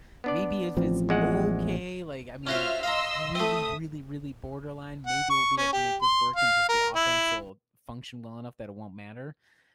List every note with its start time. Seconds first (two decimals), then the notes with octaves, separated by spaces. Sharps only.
0.24 B3 D4 D5
0.77 A1 F3 C4
1.09 E2 G#3 F#5
2.47 C#4 F4 F#4 C5 E5 F6
2.83 D#5 F5 A#5 C6 E6
3.35 A3 C4 E5 D#6
5.07 F#5
5.30 C#6
5.57 C#4
5.73 G4
6.02 C6
6.36 F5
6.69 A#4
6.96 E4